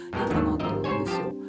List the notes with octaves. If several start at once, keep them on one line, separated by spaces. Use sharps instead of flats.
G2 B2 G#3 A#4 G5
D#2 G#2 D#3 F#3 A3
G#1 F3 A#4 D#5 E5
G#2 C5 C#5 G#5
F3 G4 C5 A5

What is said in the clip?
いいかなと思うんですよ。